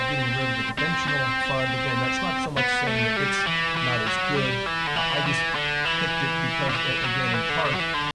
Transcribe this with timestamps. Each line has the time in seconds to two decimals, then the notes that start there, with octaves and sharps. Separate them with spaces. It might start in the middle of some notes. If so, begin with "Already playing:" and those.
Already playing: C4
0.79 C4
1.08 C4
2.57 B3
2.87 A3
3.17 G3
3.46 E3
3.76 E3
4.06 F#3
4.37 G3
4.67 E3
4.88 D3
4.96 E3
5.26 E3
5.55 D3
5.85 E3
6.70 D3
6.75 E3
7.04 F#3
7.34 E3
7.50 D3
7.65 D3
7.75 F#3
7.80 E3
7.94 D3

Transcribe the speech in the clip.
getting rid of the dimensional fund. Again, that's not so much saying that it's not as good. Uh, I just picked it because, again, in part,